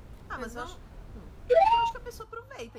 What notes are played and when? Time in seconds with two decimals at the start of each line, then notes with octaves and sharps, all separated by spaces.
1.50 B4
1.55 E5
1.60 G5
1.65 A5
1.70 A#5